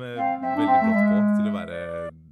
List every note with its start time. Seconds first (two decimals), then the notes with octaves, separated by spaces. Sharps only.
0.16 C4 F5
0.42 C4 E5
0.55 D4
0.68 C4
0.81 A3
0.93 G#3
1.44 E5
1.71 D5